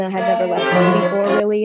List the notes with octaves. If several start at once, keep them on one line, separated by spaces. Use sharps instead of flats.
A3
C4 G4 A4
A2 E3 F3
C#4
A2 C4 F4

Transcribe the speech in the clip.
I had never left home before, really.